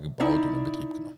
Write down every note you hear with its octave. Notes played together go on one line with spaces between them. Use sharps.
D#4 E4 D5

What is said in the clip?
gebaut und in Betrieb genommen.